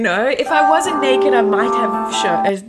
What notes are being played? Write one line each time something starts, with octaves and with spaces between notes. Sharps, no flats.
D4 G5
C3 G#3 A#3
A3 A#3 F4
A3 A5
A3 E4 G4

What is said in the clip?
know, if I wasn't naked, I might have show, uh,